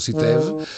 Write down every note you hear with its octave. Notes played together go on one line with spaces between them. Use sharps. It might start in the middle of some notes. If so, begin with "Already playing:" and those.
D#3